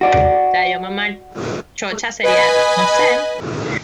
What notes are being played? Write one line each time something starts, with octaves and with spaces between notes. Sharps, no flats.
F#4 D5
B4 D#5 G#5 B5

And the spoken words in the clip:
O sea, yo mamar chocha sería, no sé,